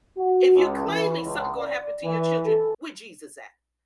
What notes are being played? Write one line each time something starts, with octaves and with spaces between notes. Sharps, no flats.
F#4
C#2
E3
C#2
D5
E3
A4